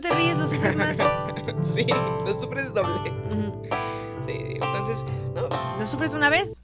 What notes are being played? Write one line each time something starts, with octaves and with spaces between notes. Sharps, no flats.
B2 D3 B3 D4 G4 B4
C3 E3
D3 F3
A2
G2
D4 G4 B4 D5
A2
D3 F3
C3 E3
B2 D3
A2 G3 C4 E4 A4
G2 B2 D4 A4 D5
B2
A2
G2
A2
B3 E4 G4
A2 C3
C4 G4 C5
G2 B2
F3 A3 C4
A2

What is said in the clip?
te ríes, lo sufres más. sí, lo sufres doble. Sí, entonces, no, Lo sufres una vez